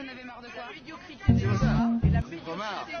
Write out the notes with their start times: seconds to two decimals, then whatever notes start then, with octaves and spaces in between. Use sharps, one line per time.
1.28 E2 B2 F#3 A#3
1.41 G2 A#2
1.60 G#1 D3 A3
1.78 A#3
2.02 A1 E2 D3 F#3